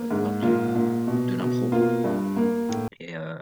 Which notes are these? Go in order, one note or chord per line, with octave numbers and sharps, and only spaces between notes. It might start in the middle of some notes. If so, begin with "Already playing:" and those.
Already playing: A#3
G#2
A#2 F4
A#2
B2
B2
A#3 F4
G2
A#3
A2